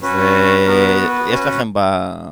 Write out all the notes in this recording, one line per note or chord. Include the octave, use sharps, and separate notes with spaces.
C#4 F#4 B4
B3 F#4 A#4
B4
C#4 F#4 B4